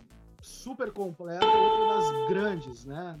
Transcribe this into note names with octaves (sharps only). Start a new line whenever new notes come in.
A4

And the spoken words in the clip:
super completa, outra das grandes, né?